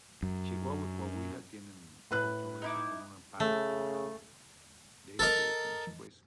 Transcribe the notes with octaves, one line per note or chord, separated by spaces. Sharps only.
F#2
A2 B4 F#6
D#4 E4 D6
C#3 A3
A4 A#4 D#5